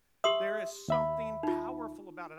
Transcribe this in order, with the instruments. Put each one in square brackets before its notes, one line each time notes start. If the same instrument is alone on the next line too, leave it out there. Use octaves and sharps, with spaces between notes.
[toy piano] G4 C6 D#6 [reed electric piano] E5
[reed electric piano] D#2 E5 B5
[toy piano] D#4 F4